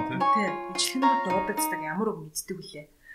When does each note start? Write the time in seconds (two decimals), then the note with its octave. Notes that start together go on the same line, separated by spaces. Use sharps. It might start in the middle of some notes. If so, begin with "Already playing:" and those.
Already playing: D#4
0.20 C#5 G#5 C#6
0.47 F4
0.75 F4
1.02 C#5 F5 A#5
1.30 D#4
1.57 D#4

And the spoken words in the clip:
ижлэхэндээ дуудагддаг ямар үг мэддэг вүлээ